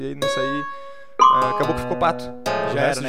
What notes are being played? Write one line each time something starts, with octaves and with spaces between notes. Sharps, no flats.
C#5
A4 C6 D6
G#3
B2
A2 F3 G#3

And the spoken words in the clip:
E aí nessa aí. ah, acabou que ficou pato. O Já resto era, né?